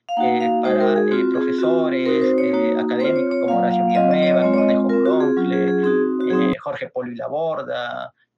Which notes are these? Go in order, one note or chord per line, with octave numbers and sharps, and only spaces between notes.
F5
A#3 D#4 F#4 F#5
F5
G#3 D#4 F#4 C5
A#4
G#4
C4 F4 F#4
G#4
C4 F4 F#4
C4 D#4 F#4 A#4
C5
C#5
A#3 D#4 F#4 C#5
C4 F4 C5
C#5
C#5
F#3 A#3 F4 F5
F5
F5
F#3 C4 F4 D#5
D#5
C#5
D#5
G#3 C4 F4 C#5
C#5
D#5
C4 F4 A#4
F#4
G#4
F#3 C#4 F4
G#4
G#4
C4 D#4 F#4 G#4
F#4
F#3 C4 D#4 G#4